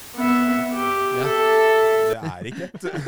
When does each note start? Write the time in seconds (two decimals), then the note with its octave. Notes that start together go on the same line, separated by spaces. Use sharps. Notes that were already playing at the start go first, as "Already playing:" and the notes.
0.16 B3 E5
0.73 G4
1.23 A4 E5